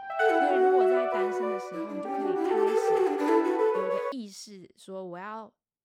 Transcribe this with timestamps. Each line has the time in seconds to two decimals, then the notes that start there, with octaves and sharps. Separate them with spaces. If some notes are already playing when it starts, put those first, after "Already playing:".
Already playing: G5
0.10 E5
0.19 A4 F#5
0.30 E4
0.40 D4
0.49 F#4
0.81 E5
0.97 D5
1.12 F#4 B4
1.43 D5
1.73 E4
1.88 D4
2.05 C#4 G4
2.15 G4
2.20 D4
2.25 F#4
2.35 E4 G4
2.45 F#4
2.51 A4
2.56 G4
2.67 G4 A4
2.77 B4
2.82 G4
2.87 A4
2.97 F#4
3.07 D4
3.18 D4
3.21 B4
3.28 E4 A4
3.44 F#4 B4
3.58 A4 B4
3.74 B4 C#5
3.90 B4 C#5